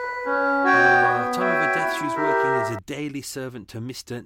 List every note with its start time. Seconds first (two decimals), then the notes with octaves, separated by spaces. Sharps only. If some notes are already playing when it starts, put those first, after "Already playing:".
Already playing: B4
0.25 C#4
0.64 F#4 C#5 G5
1.01 B3
1.39 F#4 C#5 E5 G5
1.77 E4
2.16 G4 A#4 E5